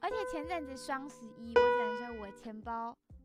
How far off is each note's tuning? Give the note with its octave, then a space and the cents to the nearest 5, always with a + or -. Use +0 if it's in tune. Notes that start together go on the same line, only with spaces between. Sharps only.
B4 +35
B4 -25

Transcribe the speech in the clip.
而且前阵子双十一，我只能说我钱包